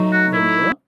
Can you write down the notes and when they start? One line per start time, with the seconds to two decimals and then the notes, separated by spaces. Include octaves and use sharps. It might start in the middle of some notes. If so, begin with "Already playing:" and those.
Already playing: F#3 A3 D#4
0.12 F#4
0.34 E4